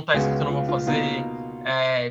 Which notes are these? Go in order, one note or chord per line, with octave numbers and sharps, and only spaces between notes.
C#2 C#3 G#3 B3 F#4
F4
F4
B2 A#3 D#4 F4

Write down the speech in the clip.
está escrito eu não vou fazer, é,